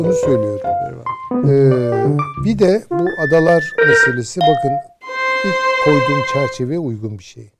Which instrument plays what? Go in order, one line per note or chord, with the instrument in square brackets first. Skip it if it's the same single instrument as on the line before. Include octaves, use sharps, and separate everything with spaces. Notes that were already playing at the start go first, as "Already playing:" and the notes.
[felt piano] B4
C5
F5
[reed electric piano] C6
B3
C#3
D5
G4
D3
D6
C#2
[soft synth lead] F4
A6
[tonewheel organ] A#4 [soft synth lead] G6
[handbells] F5
[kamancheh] C5 C6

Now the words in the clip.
onu söylüyorum. Eyvallah. Ee, bir de bu adalar meselesi bakın ilk koyduğum çerçeve uygun bir şey.